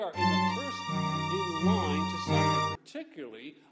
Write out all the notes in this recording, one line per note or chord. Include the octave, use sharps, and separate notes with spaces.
G2 F#3 A5 C6
A#5 D6
F#2 D#3 F#3
F#2 F#3
G2 D#3 G3 A#5 D6